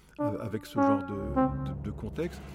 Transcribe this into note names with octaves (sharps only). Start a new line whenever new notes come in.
D4
C#4
C4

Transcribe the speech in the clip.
avec ce genre de, contexte.